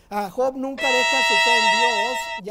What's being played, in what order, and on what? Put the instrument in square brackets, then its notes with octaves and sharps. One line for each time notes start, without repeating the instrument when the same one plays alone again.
[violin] E5 A#5